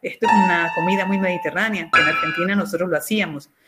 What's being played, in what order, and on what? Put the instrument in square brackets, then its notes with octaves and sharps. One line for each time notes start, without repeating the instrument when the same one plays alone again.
[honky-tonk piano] A5 A#5
E6 F#6 G#6 D7 F7